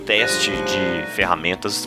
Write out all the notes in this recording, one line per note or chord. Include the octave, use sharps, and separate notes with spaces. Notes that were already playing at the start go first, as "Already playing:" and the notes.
G2 C#3 F3 G4 D5 F#6 A#6 D#7